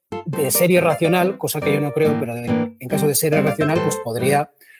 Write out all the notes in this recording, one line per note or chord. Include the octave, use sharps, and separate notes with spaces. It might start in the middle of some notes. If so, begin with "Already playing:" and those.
F4 A4
A2 G3 C4 A4 C5
A#4 D5
A2 G3 C4 C5 E5
D5 F5
D5 F5
E3 G3 C4
E3 G3 C4 A#4 D5
A2 E3 A#3 D4
A2 E3 A#3 D4
D3 G3 C4
D3 G3 C4 D5 F5
D5 F5
C5 E5
A#4
A2 E3 G3 A4 C5
A2 E3 G3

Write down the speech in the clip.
de serie racional, cosa que yo no creo, pero en, caso de serie racional, pues podría